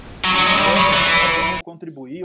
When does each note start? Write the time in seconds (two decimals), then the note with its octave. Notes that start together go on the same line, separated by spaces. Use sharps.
0.25 F#3
0.36 F#3
0.47 G#3
0.58 G3
0.76 F#3
0.93 E3